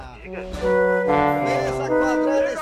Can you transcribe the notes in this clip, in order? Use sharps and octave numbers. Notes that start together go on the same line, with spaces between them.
F#3
F#3 B4
D3 F5
C3
D#4 B4
C#5